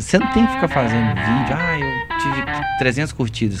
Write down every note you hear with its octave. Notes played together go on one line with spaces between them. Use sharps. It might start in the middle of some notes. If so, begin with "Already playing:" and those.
C4
C#3
D3
D2
B4
A#4
E4
C#4
D3
G5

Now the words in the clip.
Você não tem que ficar fazendo vídeo. Ah, eu tive 300 curtidas.